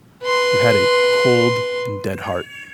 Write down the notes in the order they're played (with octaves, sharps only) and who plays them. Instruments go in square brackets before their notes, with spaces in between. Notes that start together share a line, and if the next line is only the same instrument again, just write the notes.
[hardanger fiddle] B4 C6